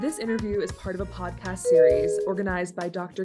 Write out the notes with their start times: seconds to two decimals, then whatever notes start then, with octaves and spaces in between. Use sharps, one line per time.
1.65 B4
1.74 D#5
1.84 G#4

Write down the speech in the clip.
This interview is part of a podcast series organized by Dr.